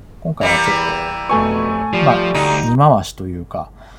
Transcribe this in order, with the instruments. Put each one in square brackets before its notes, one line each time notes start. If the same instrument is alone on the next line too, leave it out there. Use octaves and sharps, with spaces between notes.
[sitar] E3 G3 A#3
[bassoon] E2 [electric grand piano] B6
[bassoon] B2 [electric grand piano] A3 G#5 C#6
[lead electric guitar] F3 [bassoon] G3
[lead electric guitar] D2 [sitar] D#4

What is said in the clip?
今回はちょっと、あのまあ、2回しというか、